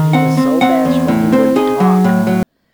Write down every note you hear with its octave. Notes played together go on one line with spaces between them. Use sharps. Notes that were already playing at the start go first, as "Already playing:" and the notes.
Already playing: D#3
C4 F#5
C4
C4 F#5
E2
A2
C4 C5
D#4 G#4
F#3
A2
F#3